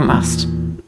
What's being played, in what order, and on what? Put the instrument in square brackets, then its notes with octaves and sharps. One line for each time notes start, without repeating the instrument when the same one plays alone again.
[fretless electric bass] E2 A#2